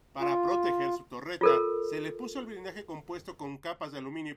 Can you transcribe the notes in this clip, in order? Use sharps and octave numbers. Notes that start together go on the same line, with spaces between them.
F4
F4 A4 A#4